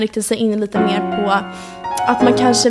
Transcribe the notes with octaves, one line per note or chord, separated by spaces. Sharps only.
F#3 C#4 F4 F#5
F5
A#5
G#5
F#5
G#5
A#2 G#3 C4 D#4 G#4 G#5
F#5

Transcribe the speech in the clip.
riktar sig in lite mer på att man kanske